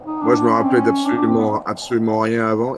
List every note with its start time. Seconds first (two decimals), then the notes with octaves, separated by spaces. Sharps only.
0.05 D#4
0.22 D4
0.39 D4
0.52 C#4
0.64 C4
0.77 C#4
1.06 D4
1.17 D4
1.28 C4
1.39 B3